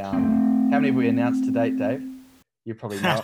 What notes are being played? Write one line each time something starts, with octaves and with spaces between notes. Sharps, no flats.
A3 C4